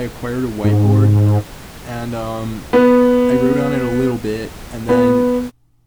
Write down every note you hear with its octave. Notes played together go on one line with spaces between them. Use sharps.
G#2
B3
B3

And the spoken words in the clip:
acquired a whiteboard and um, I wrote on it a little bit, and then